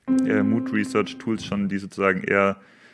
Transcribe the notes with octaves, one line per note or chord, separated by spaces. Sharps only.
C4